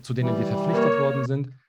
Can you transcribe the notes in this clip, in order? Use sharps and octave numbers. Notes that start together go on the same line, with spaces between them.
E3 G3
A#3 C#5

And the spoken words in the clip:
zu denen wir verpflichtet worden sind,